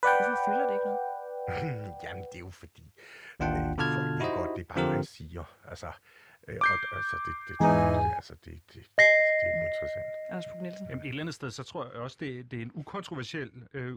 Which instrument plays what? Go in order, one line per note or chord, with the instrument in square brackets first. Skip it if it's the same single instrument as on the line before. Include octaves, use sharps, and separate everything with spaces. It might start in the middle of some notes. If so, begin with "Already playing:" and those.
[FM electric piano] B4 D5 F#5 G5
[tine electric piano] A1 D#2 D4 F4 F#5 G5
B2 D3 F4 A5 F6 G#6
D#4 E4 F#4 G4 C5 D#5
D3 F3 C4 F4 G4 A#4
[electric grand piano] D6 G6 C7
[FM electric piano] E2 G#2 G#4 [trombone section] E3 D#4 [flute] G#5
[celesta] D#5 A#6 C7